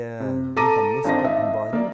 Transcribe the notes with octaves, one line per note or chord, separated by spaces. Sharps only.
C3
A4 A5 A#5 D6 A#6 D#7
G#1 C4 D4 D#4 A#6
D#5 E5
A#3 D5